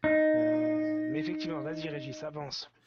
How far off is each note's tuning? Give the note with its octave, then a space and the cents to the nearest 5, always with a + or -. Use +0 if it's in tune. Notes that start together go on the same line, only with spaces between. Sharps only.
D#4 -10